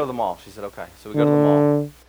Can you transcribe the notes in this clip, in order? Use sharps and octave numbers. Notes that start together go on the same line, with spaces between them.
D3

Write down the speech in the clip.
to the mall. She said, Okay. So we go to the mall,